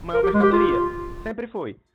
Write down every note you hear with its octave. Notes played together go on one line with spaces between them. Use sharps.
A#4
G4
G#3
G4
F4